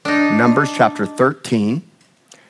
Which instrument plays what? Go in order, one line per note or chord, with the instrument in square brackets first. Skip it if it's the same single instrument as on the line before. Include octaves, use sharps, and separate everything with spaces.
[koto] D4 D#4